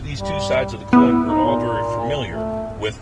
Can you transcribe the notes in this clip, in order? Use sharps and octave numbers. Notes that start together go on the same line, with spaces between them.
G3
B3 E4
D#4
A#2
A3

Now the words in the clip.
these two sides of the coin, we're all very familiar with